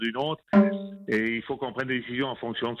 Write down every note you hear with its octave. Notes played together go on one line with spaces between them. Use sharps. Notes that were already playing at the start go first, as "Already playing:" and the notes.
G3 G#3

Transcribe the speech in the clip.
d'une autre. Et il faut qu'on prenne des décisions en fonction de